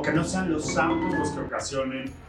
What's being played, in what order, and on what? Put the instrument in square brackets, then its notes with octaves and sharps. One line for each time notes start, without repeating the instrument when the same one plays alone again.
[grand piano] F2 D3 F#3 A3 C4 [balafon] D4
[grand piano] F2 D3 F#3 A3 C4
[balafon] F4
E4
D#4
D4
[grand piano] G1 F#2 D#3 [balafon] C#4